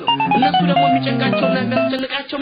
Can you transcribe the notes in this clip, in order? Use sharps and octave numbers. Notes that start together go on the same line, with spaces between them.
C#3 A#5
A5
F2
G#5
F2 G5
F#5
F3
D#3 F5
C3
A#3
G3
D#5
F3 E5
A#2
C4 E5